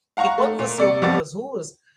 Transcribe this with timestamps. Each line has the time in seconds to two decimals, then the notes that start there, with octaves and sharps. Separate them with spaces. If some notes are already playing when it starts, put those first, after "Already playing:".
0.17 F5 F#5 A#5 C#6
0.38 A3
0.59 A#2
0.78 C3 D5 C#7
1.02 F2 F3 G3 B3 D6 A6